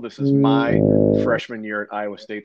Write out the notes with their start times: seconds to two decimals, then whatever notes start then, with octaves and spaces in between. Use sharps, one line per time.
0.20 C#3
0.67 G#1